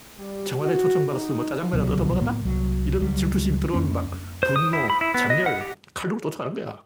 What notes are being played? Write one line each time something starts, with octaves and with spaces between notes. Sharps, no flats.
G3
F#4
D#4
D1 C2 B2 F#3
A2 A#3 B3
C2 F#3
C#2 F#3 G3
F2 A#3 C#4 D4
C5
D#6
E4
B5
E4
B3
D#5
F#5
G4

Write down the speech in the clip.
청와대 초청받아서 뭐 짜장면이라도 얻어먹었나? 이런 질투심이 들어오면 막 분노, 장렬, 칼로 쫓아가는 거야.